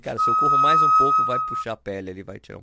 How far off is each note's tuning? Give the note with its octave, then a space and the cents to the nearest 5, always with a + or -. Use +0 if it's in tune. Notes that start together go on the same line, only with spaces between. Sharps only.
D#6 +35